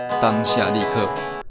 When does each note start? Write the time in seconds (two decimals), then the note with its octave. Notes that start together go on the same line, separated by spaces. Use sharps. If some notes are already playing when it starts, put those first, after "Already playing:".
Already playing: B2
0.09 G#3 B3
0.27 B2
0.45 G#3 B3
0.62 C#3
0.80 E3 A3 E4
0.98 C#3
1.16 E3 A3 E4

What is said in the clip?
当下立刻